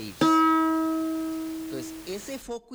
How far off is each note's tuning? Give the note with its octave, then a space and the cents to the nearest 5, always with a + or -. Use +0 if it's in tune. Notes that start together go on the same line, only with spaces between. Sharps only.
E4 -45